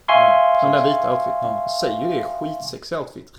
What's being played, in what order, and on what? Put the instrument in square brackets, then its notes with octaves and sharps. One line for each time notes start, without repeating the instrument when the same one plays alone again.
[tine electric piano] E5 F5 G#5 C6 C#6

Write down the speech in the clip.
Ja, precis. De där vita outfit. Ja. Säger ju det, skitsexig outfit.